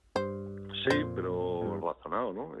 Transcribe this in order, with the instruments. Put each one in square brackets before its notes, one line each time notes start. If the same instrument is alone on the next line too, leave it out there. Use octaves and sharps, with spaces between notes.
[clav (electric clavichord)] G2 [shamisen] C5
[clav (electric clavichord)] C3
[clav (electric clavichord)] F2 A#2 [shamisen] C5
[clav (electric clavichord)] A#2
G2